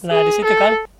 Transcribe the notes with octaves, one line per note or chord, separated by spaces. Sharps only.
G#4
A4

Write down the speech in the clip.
Nah di situ kan,